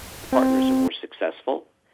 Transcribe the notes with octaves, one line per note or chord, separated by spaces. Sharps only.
C4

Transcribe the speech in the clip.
the partners are more successful.